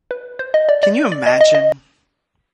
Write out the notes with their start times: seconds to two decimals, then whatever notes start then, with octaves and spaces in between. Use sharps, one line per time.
0.11 B4
0.39 C5
0.54 D#5
0.69 D5
0.83 D5
1.12 D5
1.26 D#5
1.41 D#5
1.55 D#5